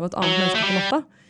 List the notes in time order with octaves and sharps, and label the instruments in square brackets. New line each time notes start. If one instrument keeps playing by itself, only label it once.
[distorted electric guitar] F#3
A3
G3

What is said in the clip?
av et annet menneske på natta.